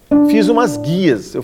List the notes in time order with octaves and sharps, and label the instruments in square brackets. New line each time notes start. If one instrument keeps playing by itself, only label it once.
[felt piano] D4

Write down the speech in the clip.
fiz umas guias. Eu